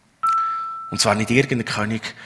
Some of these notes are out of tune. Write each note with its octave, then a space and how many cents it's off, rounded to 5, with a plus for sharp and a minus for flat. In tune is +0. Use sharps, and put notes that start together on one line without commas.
E6 +15